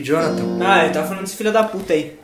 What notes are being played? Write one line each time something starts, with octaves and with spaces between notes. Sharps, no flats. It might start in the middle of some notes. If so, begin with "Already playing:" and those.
F#2 A#2 C4 A#4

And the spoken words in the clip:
Jonathan. Ah, eu tava falando desse filho da puta aí.